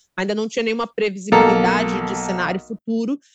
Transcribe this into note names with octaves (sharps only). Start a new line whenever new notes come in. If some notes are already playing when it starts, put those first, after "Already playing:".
B1 A#3 A4 A#5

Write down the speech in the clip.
ainda não tinha nenhuma previsibilidade de cenário futuro,